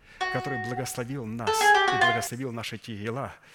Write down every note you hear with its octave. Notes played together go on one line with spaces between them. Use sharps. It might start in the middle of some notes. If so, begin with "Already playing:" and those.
F#4
A4
G#4
G4
F#4
F4